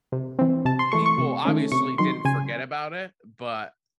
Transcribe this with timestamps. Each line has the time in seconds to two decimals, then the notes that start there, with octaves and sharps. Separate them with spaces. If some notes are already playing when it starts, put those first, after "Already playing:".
0.12 C3
0.39 E3 C4
0.65 C3 A5
0.79 C6
0.92 E3 A3 C#6
1.06 C#6
1.18 C3
1.45 D#3 A3 C#4
1.72 C3 C#6
1.98 D#3 F#3 C6
2.25 C#3 G#5